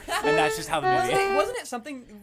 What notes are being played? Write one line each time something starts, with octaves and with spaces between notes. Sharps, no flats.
A4
F#4
G4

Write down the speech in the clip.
and that's just how the movie Wasn't it? Wasn't it something?